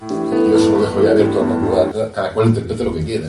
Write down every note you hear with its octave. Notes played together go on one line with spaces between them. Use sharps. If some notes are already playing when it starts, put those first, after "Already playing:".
Already playing: A2
E3 D4 G4
B3 E4 A4
G2 E4 A4
G1
E3 E4 A4
A1 D4 G4
G2 B3 E4
A1 D4 G4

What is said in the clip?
Y yo se lo dejo ya abierto a cada, cada cual interprete lo que quiera.